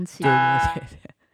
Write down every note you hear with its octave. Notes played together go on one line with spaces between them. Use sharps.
E3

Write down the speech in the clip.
对对对对。